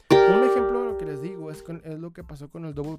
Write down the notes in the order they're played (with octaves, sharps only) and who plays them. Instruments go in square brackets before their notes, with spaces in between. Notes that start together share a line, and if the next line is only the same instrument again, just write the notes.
[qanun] G4 A#4 D5